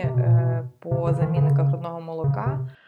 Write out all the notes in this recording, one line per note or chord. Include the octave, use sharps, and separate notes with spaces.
C3
B2
A#2
B2
C3
C#3
D#3
C#3
D3
C#3
C#3
C3